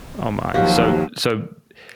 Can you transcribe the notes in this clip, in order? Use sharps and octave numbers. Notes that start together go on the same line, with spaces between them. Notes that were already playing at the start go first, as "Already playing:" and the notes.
D#2 F3 F#3 F#4 G4 F5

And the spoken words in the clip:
Oh my. So so